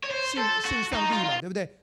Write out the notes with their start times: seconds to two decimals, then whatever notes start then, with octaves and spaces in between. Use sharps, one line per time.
0.03 C#5
0.11 C5
0.38 A4
0.65 F#4
0.93 D#4
1.12 F4
1.24 F4